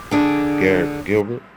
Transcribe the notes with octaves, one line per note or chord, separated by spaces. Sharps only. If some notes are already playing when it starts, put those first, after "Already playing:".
D3 D4 G#4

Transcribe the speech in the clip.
Garrett Gilbert,